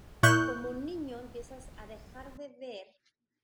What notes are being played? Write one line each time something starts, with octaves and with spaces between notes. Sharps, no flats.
A#2 E4 C#6 F#6 G6